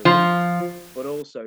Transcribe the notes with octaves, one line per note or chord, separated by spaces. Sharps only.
F3